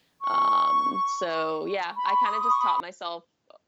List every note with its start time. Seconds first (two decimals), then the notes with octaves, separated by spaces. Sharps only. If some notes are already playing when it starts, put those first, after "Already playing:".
0.21 C#6
1.96 B5
2.06 C#6
2.10 B5
2.25 D#6
2.39 D#6
2.50 C#6
2.60 B5